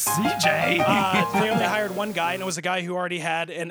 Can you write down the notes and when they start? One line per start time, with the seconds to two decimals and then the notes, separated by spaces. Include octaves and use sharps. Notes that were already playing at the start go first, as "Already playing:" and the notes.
0.06 G#2 G#5 C6
0.25 F5 G#5
0.43 G3 D#5 G5
0.61 D5 F5
0.79 G#2 D#5 G5
0.97 G5 A#5
1.15 A#3 G#5 C6
1.34 G5 A#5
1.51 C3 F5 G#5
1.88 G3
2.23 C3